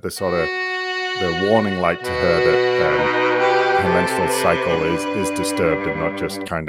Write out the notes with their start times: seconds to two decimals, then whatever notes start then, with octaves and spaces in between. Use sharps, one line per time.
0.21 F#4
2.03 B2 F#4
2.94 D#4
3.39 G4
3.85 C3 A4
4.30 B4
4.75 G2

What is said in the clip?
the sort of the warning light to her that um, her menstrual cycle is is disturbed and not just kind